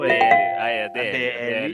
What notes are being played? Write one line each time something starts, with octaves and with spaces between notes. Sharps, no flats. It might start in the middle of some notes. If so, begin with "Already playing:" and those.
Already playing: F4 C5
E5
G5
F5